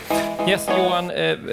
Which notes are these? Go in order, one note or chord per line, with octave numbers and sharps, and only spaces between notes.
E3 G#3
E3 G#3
E3 G#3 B3 F#4 C#5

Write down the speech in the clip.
Yes, Johan, eh,